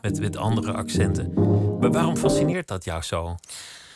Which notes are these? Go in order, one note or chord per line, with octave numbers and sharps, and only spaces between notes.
G2 D#3 G3
G3 A#3 D#4
F2 D#3 G3
G#2 F3 G#3 D4
D#3 G3 A#3
D3 G3 C4 G4 D5